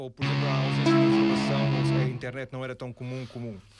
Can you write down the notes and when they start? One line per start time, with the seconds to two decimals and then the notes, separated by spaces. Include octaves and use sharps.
0.22 C#2 C#3
0.86 E4